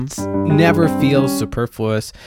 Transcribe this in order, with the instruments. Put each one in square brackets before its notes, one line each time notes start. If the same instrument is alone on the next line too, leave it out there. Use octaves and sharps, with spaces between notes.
[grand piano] G2 [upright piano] G3
[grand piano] G2
[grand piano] G3 [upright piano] G#3
[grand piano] G2
[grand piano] G2 [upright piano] C4
[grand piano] D#3
[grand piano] G3 [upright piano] C#4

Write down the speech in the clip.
It's never feels superfluous.